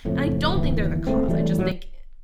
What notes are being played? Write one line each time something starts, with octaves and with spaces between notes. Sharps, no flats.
F#1 F2 A2
G1 D#2 E3
D#2 G#3 A3 C4
E3 F#3 G3 A3
A1 F#3